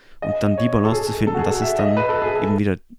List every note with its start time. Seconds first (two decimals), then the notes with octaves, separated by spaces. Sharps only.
0.22 D#5
0.58 C#5
0.85 A4
0.92 G#4
1.27 A4
1.34 F#4
1.38 G#4
1.51 A4
1.62 E5
1.79 D#5
1.97 B4
2.09 A4
2.22 G#4
2.35 A4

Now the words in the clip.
Und dann die Balance zu finden, das ist dann eben wieder,